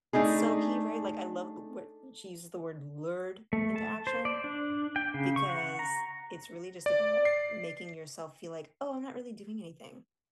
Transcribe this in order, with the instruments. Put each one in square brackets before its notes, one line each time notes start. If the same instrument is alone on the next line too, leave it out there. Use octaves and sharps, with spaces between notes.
[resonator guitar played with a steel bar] A3 D4 D#4 G#4
[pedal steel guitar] A3
A5
C5
D5
D4
G5
C#3
C#6
F#5
A#5
[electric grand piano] D5
C7